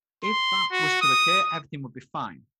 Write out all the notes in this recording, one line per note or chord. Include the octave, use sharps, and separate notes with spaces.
C6
F#4
D#6